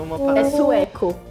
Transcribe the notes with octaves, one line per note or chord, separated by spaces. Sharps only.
C#4
D4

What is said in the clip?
Uma É parada? sueco.